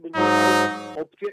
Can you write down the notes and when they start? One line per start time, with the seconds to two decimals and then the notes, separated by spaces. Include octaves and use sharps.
0.16 G#2 F#3 D#4